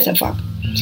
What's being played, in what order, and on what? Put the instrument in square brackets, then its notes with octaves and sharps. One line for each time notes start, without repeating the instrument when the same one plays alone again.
[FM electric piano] E2 G#2
A2